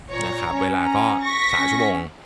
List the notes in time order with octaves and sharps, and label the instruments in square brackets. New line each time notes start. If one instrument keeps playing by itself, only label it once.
[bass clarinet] A#2 [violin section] C#5 A#5
[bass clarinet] C#4
[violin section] A#5
C#6 A#6 B6
[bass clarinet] C#4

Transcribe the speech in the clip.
นะครับเวลาก็ 3 ชั่วโมง